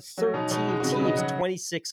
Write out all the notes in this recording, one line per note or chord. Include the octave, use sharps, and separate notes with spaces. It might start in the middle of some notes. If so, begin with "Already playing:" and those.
F#3 F#4
B2 D#4
B2 D#4
G#3 D#4
C#3 F#4
B4
C#3
D#5
F#3 F#5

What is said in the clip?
13 teams, 26